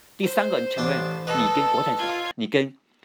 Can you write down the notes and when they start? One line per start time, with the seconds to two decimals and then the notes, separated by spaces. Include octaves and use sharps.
0.23 C5
0.77 A1 D4
1.27 A4 B4 D#5
1.98 F4 G#6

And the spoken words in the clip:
第三个你承认你跟国产相，你跟